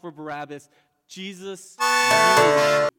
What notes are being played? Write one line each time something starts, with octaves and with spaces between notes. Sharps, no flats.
B3 A5 C#6
A3
D3
A3 F4